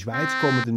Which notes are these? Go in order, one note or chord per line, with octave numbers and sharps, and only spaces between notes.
C4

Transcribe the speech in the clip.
Schweiz kommenden